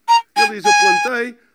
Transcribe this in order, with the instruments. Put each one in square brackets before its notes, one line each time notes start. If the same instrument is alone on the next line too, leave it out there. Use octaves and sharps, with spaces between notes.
[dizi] A#5
G#5
G#5